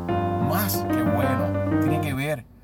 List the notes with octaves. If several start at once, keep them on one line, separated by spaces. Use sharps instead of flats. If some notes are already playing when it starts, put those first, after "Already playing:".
Already playing: F2
G2 F4
G2
G2 F4
F4
D#4
G2 D4
C4
G2 D4
D4
D4
D#3 D#4
F4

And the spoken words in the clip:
más que bueno. Tiene que ver